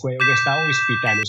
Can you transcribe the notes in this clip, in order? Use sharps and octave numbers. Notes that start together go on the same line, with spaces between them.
D6 G6 B6 E7
B6 E7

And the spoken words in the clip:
kun ei oikeastaan olisi pitänyt